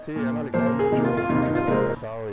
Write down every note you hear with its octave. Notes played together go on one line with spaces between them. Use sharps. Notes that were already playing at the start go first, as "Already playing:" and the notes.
Already playing: D#5
A#2 A#3
A#2 F3 A#3 C5
A#4
G#4
C3 D#3 A#3 D#4
F4
F4
C3 D#3 A#3 F4
D#4
F4
C3 G#3 C4 A#4